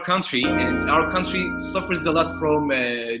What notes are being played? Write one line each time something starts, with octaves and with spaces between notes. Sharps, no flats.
A#1 F2 D#4 F6 D7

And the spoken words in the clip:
country, and our country suffers a lot from uh,